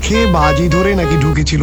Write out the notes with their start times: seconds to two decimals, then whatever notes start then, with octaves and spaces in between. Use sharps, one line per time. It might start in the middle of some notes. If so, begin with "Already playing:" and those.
0.14 C5
0.42 C#5
0.71 C#5
1.01 G#4